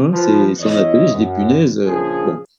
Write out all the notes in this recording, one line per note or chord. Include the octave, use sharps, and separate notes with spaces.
F3 B4
E2 E4 C#5 D#5
F#2
A#1 C#3 F3 G#4